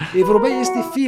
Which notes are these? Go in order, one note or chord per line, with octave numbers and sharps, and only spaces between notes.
B4
A#4
F#4
F#4
E4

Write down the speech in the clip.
Οι Ευρωπαίοι είστε φίλοι.